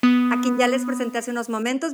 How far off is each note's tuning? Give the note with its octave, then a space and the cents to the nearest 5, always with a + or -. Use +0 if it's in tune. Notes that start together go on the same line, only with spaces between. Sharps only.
B3 +0 D#6 +0